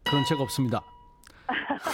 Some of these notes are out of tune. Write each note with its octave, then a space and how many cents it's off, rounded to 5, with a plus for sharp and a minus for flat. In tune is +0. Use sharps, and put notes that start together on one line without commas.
B5 -30